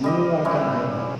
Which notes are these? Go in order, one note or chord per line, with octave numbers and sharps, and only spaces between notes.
G3 D#5 D6
C#3 G3 E4 C#6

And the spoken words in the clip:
mengeluarkan air mata.